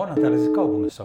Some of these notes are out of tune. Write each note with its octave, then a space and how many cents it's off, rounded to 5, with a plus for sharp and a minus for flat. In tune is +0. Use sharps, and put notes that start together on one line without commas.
D#4 -15 A4 -20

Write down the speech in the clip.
onhan täällä siis kaupungissa